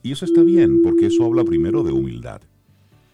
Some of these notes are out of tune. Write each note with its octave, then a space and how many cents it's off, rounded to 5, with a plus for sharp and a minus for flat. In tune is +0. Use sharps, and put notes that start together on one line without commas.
E4 +35